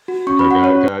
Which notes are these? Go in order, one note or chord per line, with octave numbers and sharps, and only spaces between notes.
F#4
C#4 C#6
B5
F#4
F#5
C#4 C#5